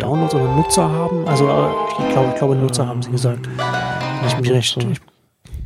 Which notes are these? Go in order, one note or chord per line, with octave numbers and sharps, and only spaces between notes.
A#3 G4 C5 G5
A5
B4
D#3 G#3 A3 G4 A4 F5 C6
C#3 A3 C4 D#4 F4 B4 D#5 G5
D5 E5 F#5 G#5 B5
G3 G#3 F#5
C4 D#4
A#3 B3 C#4 D#4 A4